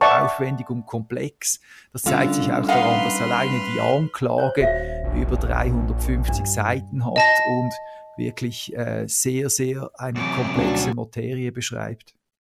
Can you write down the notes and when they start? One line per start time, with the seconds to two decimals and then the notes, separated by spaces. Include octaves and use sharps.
0.01 D5 E5 F#5 A5 C#6
2.06 D3 G3 C#4 D4 F4
2.68 D#4 B4 F5 F#5 C6 F6
4.38 C5 C#5
4.60 D#1 F#4 E5 F5
5.04 A#1
6.28 G2 D4
7.16 D#5 A5 A#6
10.15 F#2 C3 E3 D6
10.56 D2 B2 F#3 G3 C#4 D4 F5